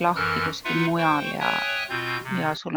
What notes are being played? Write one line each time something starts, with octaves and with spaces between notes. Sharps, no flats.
F#2 E3 A4 A#4 F6 F#6
D#4 F4 B4 E5 F#5
C5 G5 C#6
C#5 E5 G5 G#5 D#6 F#6
B2 C4 F4 G6
C3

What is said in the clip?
lahti kuskil mujal ja, ja sul